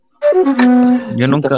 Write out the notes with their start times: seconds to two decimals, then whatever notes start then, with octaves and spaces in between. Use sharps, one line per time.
0.22 D5
0.33 F#4
0.44 C#4
0.55 B3